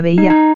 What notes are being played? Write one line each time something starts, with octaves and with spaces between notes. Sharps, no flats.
D#4
D#4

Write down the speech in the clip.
veía,